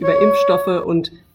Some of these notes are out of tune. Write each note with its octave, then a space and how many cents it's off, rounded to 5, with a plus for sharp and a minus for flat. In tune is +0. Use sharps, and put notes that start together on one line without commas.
C#5 +20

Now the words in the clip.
über Impfstoffe und